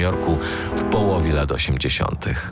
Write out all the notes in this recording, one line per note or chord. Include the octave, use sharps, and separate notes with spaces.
G#3 B3 E4 G4 B4
G#3 B3 E4 G4 B4